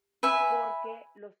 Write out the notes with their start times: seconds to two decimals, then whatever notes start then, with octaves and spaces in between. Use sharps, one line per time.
0.23 B4 E5 G#5